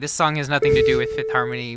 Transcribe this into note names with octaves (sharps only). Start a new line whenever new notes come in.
A4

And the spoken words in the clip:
This song has nothing to do with Fifth Harmony.